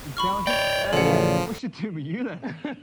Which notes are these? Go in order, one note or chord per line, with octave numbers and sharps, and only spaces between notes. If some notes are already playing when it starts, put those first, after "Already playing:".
B5 C#6 F6
C#5 D5 G5
A1 C#3 F3 A4 F#5